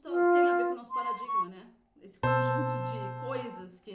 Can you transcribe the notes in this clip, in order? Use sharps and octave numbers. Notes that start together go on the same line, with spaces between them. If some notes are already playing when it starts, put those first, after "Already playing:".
F4
C6
C#6
B2 C5 A5 E6